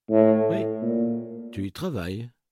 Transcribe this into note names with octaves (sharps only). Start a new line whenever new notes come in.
A2
A#2